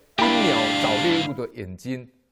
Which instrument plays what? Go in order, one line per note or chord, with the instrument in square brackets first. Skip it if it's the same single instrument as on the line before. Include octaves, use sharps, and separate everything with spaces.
[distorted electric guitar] D2 G2 [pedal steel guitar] D4 G4 [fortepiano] E4 B5 [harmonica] F5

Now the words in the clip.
盯鸟找猎物的眼睛，